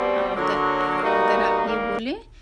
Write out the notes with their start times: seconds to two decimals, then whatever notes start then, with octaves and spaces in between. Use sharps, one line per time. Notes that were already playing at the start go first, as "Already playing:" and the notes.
Already playing: B2 G3 C4
0.35 D3 F#3 A#3
1.01 B2 G3 A#3 D#4 F#4
1.66 G2 D#3 G3 A#3